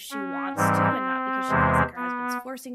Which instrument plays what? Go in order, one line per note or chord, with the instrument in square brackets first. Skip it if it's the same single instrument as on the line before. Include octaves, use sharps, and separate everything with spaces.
[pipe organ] C#4
G#2 E3 G3 C4
E2 C3 E3 G#3
B3